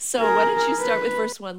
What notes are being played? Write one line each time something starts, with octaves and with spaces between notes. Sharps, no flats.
G#4 A#4
B4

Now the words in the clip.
So why don't you start with verse one?